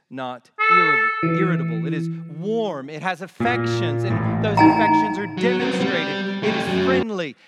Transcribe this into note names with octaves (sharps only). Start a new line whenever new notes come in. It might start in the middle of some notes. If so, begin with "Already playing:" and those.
A4
E3
A#2
A1 A2
D#4 G#5 A#5
F#3
B3 C4
G3
A3 G4
F#2 F#3